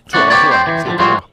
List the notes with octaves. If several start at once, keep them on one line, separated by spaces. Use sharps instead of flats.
A3 B3 C#4 F#4 D5 F#5
B3 G4 C#5 D5
C5 G5
E3
E2 D3 F3
F3 G3 G#3 C4 F4 F#4